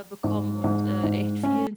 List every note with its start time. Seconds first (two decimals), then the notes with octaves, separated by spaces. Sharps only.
0.24 G#2
0.64 G#2
1.04 G#2
1.43 C#4